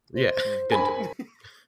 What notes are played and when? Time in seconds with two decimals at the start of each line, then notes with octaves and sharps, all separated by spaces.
0.16 C5
0.70 A#4 G#5 B5